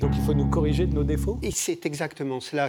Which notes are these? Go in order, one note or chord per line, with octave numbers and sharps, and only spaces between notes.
C#2 A2